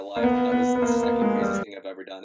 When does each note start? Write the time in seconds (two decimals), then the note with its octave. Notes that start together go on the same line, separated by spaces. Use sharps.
0.16 A#3
0.23 B3
0.52 B3
0.75 B3
0.82 A#3
1.03 A#3
1.22 G#3
1.42 G3